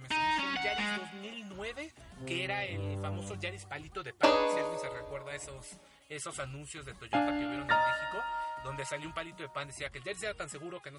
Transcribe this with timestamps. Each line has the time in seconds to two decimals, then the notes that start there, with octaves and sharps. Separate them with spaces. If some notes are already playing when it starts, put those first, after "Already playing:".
0.11 D#4
0.39 C#4
0.56 F#5
0.78 G#3
2.18 C3
2.66 G2
4.23 D4 D#4 G#4 B4 C#5
7.13 D4 F5 G#5
7.69 D#5 A#5 F6 A6 A#6